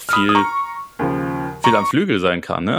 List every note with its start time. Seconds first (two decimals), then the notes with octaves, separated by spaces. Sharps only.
0.09 F6
0.13 B5 D#6
0.29 D#6
0.35 A#5 C#6
0.99 D#2 C#3 F3
1.64 A#5 C#6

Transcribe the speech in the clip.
viel, viel am Flügel sein kann, ne?